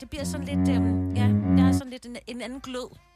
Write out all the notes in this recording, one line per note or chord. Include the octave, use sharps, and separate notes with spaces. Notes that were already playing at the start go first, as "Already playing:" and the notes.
F2
F#2
G#2
F#2